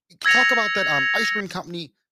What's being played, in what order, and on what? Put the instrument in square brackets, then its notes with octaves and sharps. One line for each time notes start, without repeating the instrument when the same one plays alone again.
[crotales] E6 G#6 A#6 C#7 F7